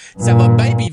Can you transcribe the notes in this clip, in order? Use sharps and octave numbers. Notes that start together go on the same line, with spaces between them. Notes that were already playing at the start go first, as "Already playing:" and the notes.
G2 A#2